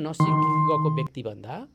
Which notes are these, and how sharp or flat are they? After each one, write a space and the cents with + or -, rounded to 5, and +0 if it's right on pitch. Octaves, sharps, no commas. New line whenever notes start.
D#3 +0 C6 +10